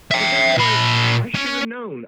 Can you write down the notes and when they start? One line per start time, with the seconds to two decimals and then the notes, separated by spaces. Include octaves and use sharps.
0.11 E5 G5
0.58 A#2 B5
1.35 C#4